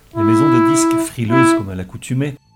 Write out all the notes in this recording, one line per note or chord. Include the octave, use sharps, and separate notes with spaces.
E4
E4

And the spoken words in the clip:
les maisons de disques, frileuses comme à l'accoutumée,